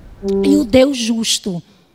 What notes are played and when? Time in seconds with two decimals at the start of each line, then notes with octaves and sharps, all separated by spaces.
0.23 G3